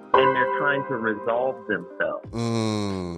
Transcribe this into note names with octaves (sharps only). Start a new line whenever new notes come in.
G4 C5 B5 C6 F#6